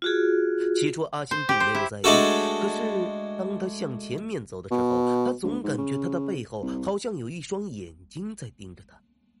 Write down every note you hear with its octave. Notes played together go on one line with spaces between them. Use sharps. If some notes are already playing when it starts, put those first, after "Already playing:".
F4 F#4 G#4
C5
G4
C5
E4
G#3 A3 D4 F#4 A4
B2
D2
G#2
C#3
C2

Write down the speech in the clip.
起初阿星并没有在意，可是当他向前面走的时候，他总感觉他的背后好像有一双眼睛在盯着他。